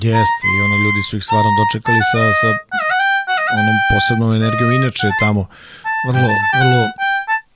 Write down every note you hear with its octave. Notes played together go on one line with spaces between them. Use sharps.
A#5
C6
A#5
A5
F#5
D#5
F#5
D#5
F#5
G5
F#5
D#5
F#5
G5
D#5
F#5
A5
C6
A5
G5
A5
A5
G5
F#5
G5
A5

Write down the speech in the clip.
Jeste, i ono ljudi su ih stvarno dočekali sa, sa onom posebnom energijom. Inače je tamo vrlo, mm -hmm. vrlo